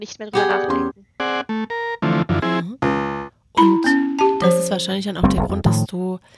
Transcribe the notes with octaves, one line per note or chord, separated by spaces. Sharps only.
B3 G4 G#4
D5 F#5
E2 C#4 C6
C4 G#4 D5 F#5
A3
A#4
D3 E3 F3 A3 C4
F#2 D3 E3 F3
C4 E4 G#4
C#2
E4 A#5 B5
B3 C#4
G4 A5
F3 C5
G1 G3 A3 C4
F#1 B1
F2
A2 D#3 F3